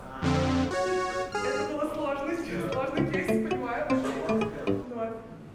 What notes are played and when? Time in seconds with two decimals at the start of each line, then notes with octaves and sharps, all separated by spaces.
0.22 F2 D3 C4
0.71 F#4 C#5
1.32 G#4 F6
2.72 A#4
2.97 C#2
3.14 F#3
3.29 A3
3.51 F#4
3.90 C4
4.29 A3
4.41 G#4
4.67 G2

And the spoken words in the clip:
А, окей, спасибо. Это было сложно, сложный кейс, понимаю. Вот.